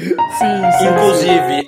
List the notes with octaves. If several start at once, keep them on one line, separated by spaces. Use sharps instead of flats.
A#5
F#5
F5
F#5
C5
G#4
G#4
F#4